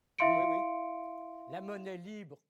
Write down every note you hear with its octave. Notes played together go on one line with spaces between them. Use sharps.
E4 E5 F5 C6 C#7 D7